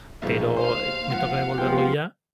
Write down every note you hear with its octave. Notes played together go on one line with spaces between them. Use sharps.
B1 F3 G#3
D#2 C5 F5
F3 F#5
F3 G#3 B3 F4 G4 G5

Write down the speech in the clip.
pero me toca devolverlo ya